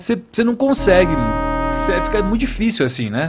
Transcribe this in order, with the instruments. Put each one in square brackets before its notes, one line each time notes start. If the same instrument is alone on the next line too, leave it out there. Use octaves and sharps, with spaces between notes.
[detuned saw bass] E1 [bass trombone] C#4 [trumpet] D#4